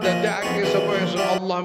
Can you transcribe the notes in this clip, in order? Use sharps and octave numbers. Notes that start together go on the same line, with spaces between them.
A#2 F3 C#4 D#5
G#5
F2 B3 C4 D#4 G#4 C#6
B2 D#3 E3 G#3 C#4
A#2 F3
F#3 C#4 D4 E4 F4 G4